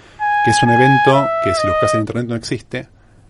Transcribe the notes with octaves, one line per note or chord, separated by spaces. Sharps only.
G#5
G#5
E5
D#5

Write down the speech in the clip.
que es un evento que si lo buscas en internet no existe